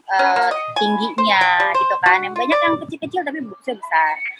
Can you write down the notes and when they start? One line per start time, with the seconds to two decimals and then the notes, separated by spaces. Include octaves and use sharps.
0.19 C#4
0.36 A#3
0.51 D#5
0.76 G#5
1.18 C5
1.41 G5
1.60 G3
1.74 C5
2.06 F#4
2.36 F4
2.52 D5